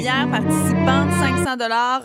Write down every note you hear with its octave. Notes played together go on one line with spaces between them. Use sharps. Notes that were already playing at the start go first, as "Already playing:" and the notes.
Already playing: F#2 D3 F#3
B3
D#4
E4
F4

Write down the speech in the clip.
première participante, 500 dollars.